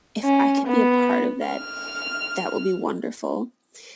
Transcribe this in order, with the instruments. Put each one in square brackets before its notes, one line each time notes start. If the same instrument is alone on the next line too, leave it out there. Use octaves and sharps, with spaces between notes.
[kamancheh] C#4
B3
F6